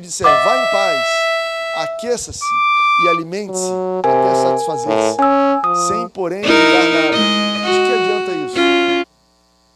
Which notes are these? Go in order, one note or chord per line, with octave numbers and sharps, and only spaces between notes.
D#5 E5 F#5 D6
D6
F#3
C3 A#4 G#5
A2
C#4 G#5 E6
F3 D#6
D#4 E4 A#4
G#3 D#5
F#4
C#4 F4